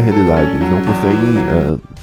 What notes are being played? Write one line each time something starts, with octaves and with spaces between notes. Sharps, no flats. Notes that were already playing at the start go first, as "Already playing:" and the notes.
Already playing: F#3
A4
C#4
F#3
E2
E3
F#3